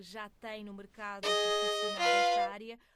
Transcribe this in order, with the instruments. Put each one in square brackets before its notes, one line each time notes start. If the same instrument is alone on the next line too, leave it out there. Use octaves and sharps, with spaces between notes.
[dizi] G#4 [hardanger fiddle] D#5
[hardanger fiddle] F4 B4 [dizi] F5